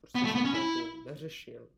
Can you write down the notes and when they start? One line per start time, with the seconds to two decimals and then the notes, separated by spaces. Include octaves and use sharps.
0.15 B3
0.24 A3
0.35 B3
0.45 C#4
0.54 E4